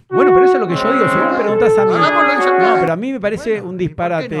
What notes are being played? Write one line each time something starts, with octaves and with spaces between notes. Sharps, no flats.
F#4
C#3 G#3 C4 C#4
A4
A#2 D4 G#4
C#4 F#4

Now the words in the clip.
Bueno, pero eso es lo que yo digo. Si Y vos me preguntás a mí. Hagámoslo en Shanghái. No, pero a mí me parece Bueno, un ¿y por qué disparate.